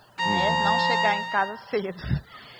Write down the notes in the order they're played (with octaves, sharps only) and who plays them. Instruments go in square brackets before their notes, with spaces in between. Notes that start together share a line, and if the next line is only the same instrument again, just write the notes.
[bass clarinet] F3 [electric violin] A#5